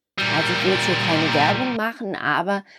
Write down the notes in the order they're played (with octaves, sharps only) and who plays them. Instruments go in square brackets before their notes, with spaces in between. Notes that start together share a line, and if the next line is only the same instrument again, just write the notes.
[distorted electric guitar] A#2 G3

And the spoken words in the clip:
Also ich will jetzt hier keine Werbung machen, aber